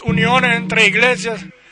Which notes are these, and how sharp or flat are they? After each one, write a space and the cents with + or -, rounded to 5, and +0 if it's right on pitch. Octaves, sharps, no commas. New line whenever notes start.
D#3 +15 F#3 +0